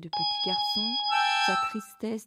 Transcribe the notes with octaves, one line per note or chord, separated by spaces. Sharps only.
G#5
G5 A5 E6